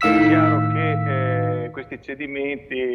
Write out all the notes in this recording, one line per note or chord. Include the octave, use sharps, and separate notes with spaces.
A2 D#3 F5 E6 B6